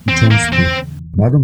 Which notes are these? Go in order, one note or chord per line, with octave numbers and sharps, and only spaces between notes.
C4
A#3
C4